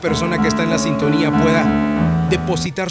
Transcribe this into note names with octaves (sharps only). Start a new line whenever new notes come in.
D2
D2
C#4
D3
D2
D2
E2
E2